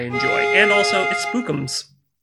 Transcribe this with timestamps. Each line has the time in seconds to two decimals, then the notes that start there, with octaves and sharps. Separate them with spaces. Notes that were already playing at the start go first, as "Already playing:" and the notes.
0.15 G#4 F5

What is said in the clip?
enjoy and also it's spookums